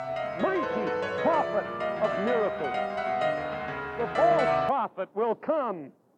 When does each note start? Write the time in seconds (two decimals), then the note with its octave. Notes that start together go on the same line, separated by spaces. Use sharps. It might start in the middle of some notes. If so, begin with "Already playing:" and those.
Already playing: C3 E5 F#5
0.08 E1
0.16 D#5 F5
0.24 D2
0.39 E3 C#5 D#5
0.55 G#1 C5
0.63 A4 B4
0.71 G#2
0.87 F#3 A4 B4
1.02 F#2 B4 C#5
1.18 C#3 C#5 D#5
1.33 F3 D5 E5
1.49 C2
1.65 A#2
1.80 G3 D#5 F5
1.96 E2
2.04 D5 E5
2.12 B2
2.27 G3 D#5 F5
2.43 C#2
2.58 B2
2.64 F#5
2.74 G3 D#5 F5
2.90 C#2
2.97 E5 F#5
3.06 B2
3.21 D3 D#5 F5
3.37 E1
3.52 D2
3.68 C#3
3.83 E1
4.00 E2
4.15 D#3 D5 E5
4.31 D2
4.39 E5 F#5
4.47 C3